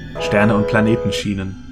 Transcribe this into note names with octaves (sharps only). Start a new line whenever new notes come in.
G#4 B4 D#5 E5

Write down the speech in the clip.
Sterne und Planeten schienen,